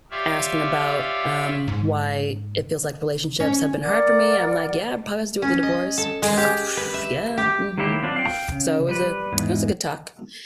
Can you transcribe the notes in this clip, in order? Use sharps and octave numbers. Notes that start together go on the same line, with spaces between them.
F4 G4 C#5 D5 E5 F5
G#2
C#4
A#4 D5 F#5
C#4
D#5
A4
G#3
G4
B4
E5
G4
D#3 F#3 A#3 E4 G4
F#3 C4 D4 F4
F5 G5
C#3
G3 B4
E2 G#2 G#3